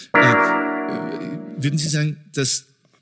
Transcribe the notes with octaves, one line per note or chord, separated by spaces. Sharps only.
F#3 A#3 D4 E4 A#4